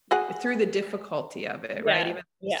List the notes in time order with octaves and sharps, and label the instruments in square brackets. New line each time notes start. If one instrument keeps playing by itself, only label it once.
[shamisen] F#4 G#4 F#5